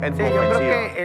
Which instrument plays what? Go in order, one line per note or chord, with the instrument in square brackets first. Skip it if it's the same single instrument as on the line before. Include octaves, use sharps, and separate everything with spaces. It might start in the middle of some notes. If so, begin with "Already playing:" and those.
Already playing: [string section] F2 C#3 E3
C5 E5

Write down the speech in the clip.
en tu sí, yo creo que